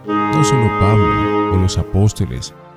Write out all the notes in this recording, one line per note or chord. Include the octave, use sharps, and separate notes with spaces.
G#2 D#4 G#4